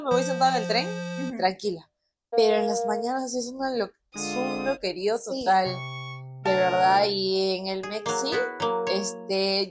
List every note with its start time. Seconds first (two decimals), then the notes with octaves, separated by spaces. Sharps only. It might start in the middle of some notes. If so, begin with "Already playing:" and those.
0.11 F3 C5
2.33 A#3
4.16 D3 G#3 F4 D#6
5.65 C3 C#6 C#7
6.45 D2 A#4 A5
7.83 G#4
8.06 F#3 A#3
8.32 B3 E4 F#4
8.60 F#3 A#3
8.87 C#5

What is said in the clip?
me voy sentada en el tren, tranquila. Pero en las mañanas es, una lo, es un loquerío total, de verdad. Y en el Mexi, este,